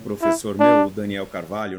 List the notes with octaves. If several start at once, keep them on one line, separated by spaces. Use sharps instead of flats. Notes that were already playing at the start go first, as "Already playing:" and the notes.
E4
D4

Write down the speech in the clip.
professor meu, o Daniel Carvalho,